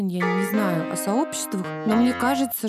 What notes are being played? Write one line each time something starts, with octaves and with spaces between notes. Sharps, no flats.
G#4 A#4 D6 A6 B6 C#7
C4 D#4
D#3
F2 F5
F5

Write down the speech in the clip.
я не знаю о сообществах, но мне кажется,